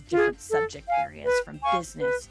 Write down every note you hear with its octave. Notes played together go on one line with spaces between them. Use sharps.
F4 G#4
A4
F5 G#5
B4
F5 G#5 C#6
B4